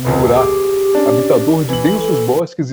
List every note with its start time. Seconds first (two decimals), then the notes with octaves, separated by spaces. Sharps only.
0.05 E1 C#2 B3
0.34 G4 G#4 D6
0.95 C#4 D4
1.69 E3 F#7
1.97 A4